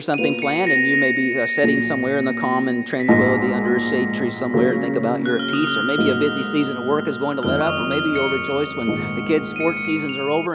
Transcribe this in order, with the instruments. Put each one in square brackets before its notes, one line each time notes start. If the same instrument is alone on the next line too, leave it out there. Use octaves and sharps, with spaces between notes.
[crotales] D#7
[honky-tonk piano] B2 A#3 F4 B4 [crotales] F7
[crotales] C#7
A#6
A#6
[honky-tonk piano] A#1 A#2 F#3
[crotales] B6
[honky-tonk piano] A#1 G#2 F3 A#3 D#4 [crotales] A#6
[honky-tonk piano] C#3 F#3 A#3 C#4
[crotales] F#6
F6
D#6
F6
[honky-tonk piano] G#2 F#3 A#3 D#4
[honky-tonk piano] F#1 F2 D#3 G#3 [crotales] F6
[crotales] C#6
D#6
F6
C#7
[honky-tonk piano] A#1 G#2 D#3 G#3
[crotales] D#7
C#7
C#7
D#7
F7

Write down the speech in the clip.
something planned and you may be uh, sitting somewhere in the calm and tranquility under a shade tree somewhere and think about you're at peace. Or maybe a busy season of work is going to let up. Or maybe you'll rejoice when the kids' sports seasons are over